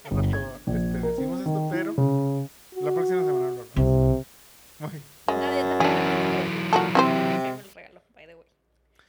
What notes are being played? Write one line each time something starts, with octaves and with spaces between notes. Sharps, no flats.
G1
G#6
A#1
A#4
C4
D#3
E4
C#3
F#4
C2 C3
F#2 G#3
E3 F#3 D4 G#4
A#2 F#4 G#4 A4
C3 C4 E4 C5